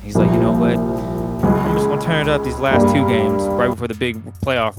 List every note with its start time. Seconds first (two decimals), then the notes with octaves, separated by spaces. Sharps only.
0.15 C2 A#2 F3 A#3
1.43 C#2 C#3 G#3
2.71 G2 G3 A#3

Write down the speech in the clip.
He's like, you know what? I'm just gonna turn it up these last two games right before the big playoff